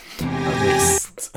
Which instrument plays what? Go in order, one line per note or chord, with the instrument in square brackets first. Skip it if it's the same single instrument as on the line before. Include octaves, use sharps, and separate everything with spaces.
[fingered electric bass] E2 C3 [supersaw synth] G4 G#5 A#6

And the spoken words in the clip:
A zatem Jest!